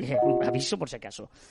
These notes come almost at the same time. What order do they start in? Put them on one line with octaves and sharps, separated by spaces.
D#5 F#5 F4 G4